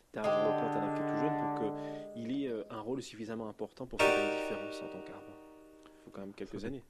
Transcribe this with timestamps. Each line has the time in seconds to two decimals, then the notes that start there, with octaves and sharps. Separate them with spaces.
0.24 D3 G#3 G4
3.99 D#4 F#4 G4 A#4 D5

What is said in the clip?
on replante un arbre qui est tout jeune pour qu'il ait un rôle suffisamment important pour faire une différence en tant qu'arbre Il faut quand même quelques ça, années.